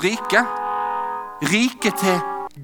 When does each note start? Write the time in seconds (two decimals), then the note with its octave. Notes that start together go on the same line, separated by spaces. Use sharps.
0.12 G#3 B3 G#5 A#5
1.80 G3 C#4 G4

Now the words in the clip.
rike, riket til